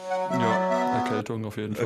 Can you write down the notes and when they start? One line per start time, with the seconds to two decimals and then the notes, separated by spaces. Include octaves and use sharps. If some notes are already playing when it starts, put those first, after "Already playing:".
Already playing: F#3
0.11 F#5
0.31 F#3 E5
0.41 E5
0.50 D5
0.70 B3 E5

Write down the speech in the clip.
Ja, Erkältung auf jeden Fall.